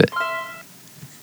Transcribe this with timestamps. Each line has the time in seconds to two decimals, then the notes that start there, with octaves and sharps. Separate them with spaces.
0.12 C6
0.16 F6
0.20 E5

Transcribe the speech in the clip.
it.